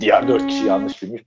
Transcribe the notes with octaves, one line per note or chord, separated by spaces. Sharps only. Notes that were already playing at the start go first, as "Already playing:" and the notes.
C#4